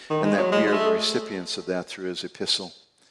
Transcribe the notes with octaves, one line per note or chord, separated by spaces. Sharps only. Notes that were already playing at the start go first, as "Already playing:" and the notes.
D#3
G#3
F#3
G#3
G#3
A3